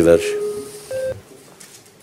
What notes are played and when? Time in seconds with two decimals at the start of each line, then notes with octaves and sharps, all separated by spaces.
0.05 G#4
0.91 C5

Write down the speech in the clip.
verš.